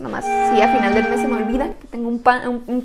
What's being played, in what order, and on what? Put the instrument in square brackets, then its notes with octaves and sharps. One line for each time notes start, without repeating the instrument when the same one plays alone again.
[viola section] A#3 G#4 [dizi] G5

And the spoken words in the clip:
Nomás, si a final del mes se me olvida que tengo un, pa- un, un